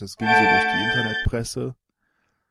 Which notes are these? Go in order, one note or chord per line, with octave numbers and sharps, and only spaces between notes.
A3 F#5 A5 G6 A6 D7
G6 A6